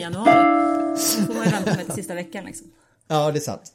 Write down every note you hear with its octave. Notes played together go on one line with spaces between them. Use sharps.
D4 E4 F5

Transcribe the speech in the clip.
januari. Då får man ju vänta med till sista veckan liksom. Ja, det är sant.